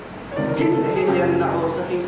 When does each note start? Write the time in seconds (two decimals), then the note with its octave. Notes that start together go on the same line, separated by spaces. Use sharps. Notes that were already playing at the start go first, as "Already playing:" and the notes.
0.32 C#5
0.36 C#2 C3 D#3 D5
0.48 A#4
0.60 A4
0.73 A4
0.83 A4
0.96 G#4
1.07 F#2 C#3 F#3 G4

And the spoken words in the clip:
قلنا هي النعوسة إن